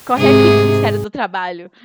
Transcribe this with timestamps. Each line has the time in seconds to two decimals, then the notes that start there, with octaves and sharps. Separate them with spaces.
0.18 G#2 C3 G#4